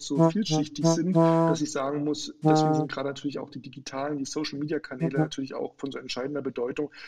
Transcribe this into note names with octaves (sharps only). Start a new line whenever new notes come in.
E3
D#3
E3
E3
D#3
E3
D#3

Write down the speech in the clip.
so vielschichtig sind, dass ich sagen muss, deswegen sind gerade natürlich auch die digitalen, die Social-Media-Kanäle natürlich auch von so entscheidender Bedeutung,